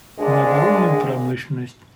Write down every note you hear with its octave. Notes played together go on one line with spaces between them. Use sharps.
A#1 G#3 D4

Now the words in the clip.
на оборонную промышленность.